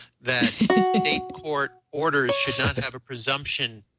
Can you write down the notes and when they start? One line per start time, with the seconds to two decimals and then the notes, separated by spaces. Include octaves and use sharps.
0.70 F#4
2.29 C#5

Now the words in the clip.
that state court orders should not have a presumption